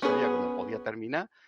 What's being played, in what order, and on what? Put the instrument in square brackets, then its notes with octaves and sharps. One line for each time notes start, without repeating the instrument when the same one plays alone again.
[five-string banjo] B3 C#4 D4 G#4 B4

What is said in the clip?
sabía cómo podía terminar,